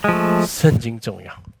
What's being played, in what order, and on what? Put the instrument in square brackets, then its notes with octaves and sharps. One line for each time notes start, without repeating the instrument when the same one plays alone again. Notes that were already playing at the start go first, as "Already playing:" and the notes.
[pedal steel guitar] G#3
F3
A3